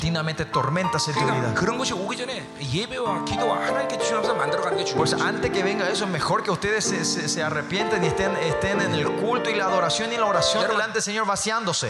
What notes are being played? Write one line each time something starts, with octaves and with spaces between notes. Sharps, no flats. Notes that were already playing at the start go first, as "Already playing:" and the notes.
Already playing: A2 E3 A3
C6 E6
A#5 D6
C3 E3 A3 A5 C6
D3 A3 A#5 D6
G5
D5 F5
C5 E5
A#4 D5
A4 C5
A#4 D5
G4
C3 E3 A3 G4
G4
F4
G4
G4
D3 G3 A#3
F4 A4
G4 A#4
A4 C5
A#4 D5
D3 F3 A#3 A4 C5
G4 A#4
A#4 D5
D5 F5
E5
D5
C5 E5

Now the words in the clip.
continuamente tormentas en tu 그러니까 vida. 그런 것이 오기 전에 예배와 기도와 하나님께 집중하면서 만들어가는 게 Por 중요해요. eso, antes que venga eso, mejor que ustedes se, se- se arrepienten y estén, estén en el culto y la adoración y la oración delante del Señor vaciándose.